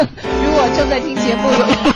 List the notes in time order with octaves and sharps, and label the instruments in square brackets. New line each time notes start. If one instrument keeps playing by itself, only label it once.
[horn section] D3 F#3 A3 C4 [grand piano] G3
[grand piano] G#3
G#3
A3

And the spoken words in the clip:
如果正在听节目有